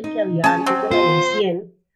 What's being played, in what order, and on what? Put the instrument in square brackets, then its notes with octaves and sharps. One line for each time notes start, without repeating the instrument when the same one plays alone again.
[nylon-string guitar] D#4
[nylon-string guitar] C#4 [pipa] G#4 A5
[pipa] F#3 C4
[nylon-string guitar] B3 F4 [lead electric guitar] C5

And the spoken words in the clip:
el que había antes de la ley 100,